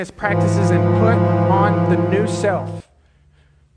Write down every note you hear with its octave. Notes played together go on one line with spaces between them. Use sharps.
G#2 E3 F3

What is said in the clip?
its practices and put on the new self.